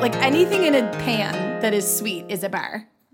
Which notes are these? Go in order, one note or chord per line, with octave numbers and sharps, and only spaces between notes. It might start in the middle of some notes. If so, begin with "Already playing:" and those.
Already playing: A#2 G#3 A#3 F5 G#5
F3
G#3
D#4 F5
G#3
D#3
G#3
F3 D#5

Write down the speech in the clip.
like anything in a pan that is sweet is a bar.